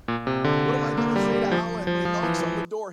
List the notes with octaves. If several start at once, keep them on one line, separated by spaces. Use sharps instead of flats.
A#2
C3
D3
A#3
G3
G3
F3
F3
F3
E3
F3